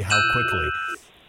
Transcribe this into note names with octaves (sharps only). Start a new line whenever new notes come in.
E6 F#6 G6 D#7 E7 F#7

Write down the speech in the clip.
how quickly.